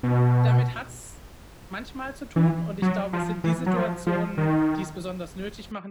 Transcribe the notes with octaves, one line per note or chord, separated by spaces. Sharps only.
B2
E3
F#3
F3
E3
F#3
F3
F3
D#3